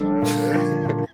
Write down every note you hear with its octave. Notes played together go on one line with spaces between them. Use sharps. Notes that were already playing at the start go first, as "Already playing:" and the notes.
Already playing: D3 G3 D4 A4
A#2
G3 D4 F4 C#5
A#2